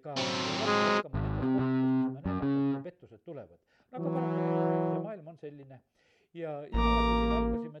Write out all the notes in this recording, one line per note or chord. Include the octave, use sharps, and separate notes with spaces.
F#3 C4
G#3
G#1
C3
C3
F#2
C#3
E3 F#3
A1 A#3 A#5 D6